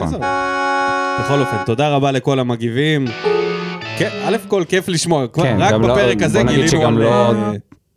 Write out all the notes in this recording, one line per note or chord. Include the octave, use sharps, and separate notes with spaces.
C#4 F#4 F#5 G#5
E3 F#4 D5 C#7
F3 G#4 A4 A5 D#6 C#7
A2 D5 E5
G3 G#3
A2 C3
C2
C2 A3
D#3
G#3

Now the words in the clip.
באזור. בכל אופן, תודה רבה לכל המגיבים. כן, א' כל כיף לשמוע, כבר- כן, רק גם לא- בפרק הזה בוא נגיד גילינו שגם על... לא- אה,